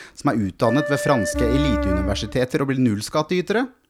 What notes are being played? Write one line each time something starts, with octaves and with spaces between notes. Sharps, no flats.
D5
C2 D4